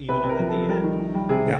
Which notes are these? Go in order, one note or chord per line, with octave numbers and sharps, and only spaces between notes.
C3 B4
C3
A#4
F3
A4
F3
G3 A#4
D#3
D#3
G3
C3 G#4